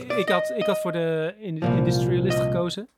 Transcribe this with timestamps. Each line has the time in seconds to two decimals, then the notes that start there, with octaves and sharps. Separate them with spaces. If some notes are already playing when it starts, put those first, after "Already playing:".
0.10 D5
0.28 D#5
0.61 D#5
1.62 C2 A#2 F3
2.30 D#5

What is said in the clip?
ik, had, ik had voor de industrialist gekozen.